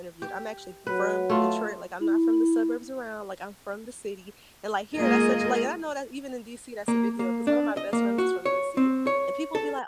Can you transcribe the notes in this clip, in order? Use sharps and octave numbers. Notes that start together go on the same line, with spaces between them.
G4
F#3 B4
A3 F4
E4
G#3 A#3 F4 G#4 A#4 D#5
A#3
A#3
D4
D#5
A#3
F#4
C#5
C4
C#5
A4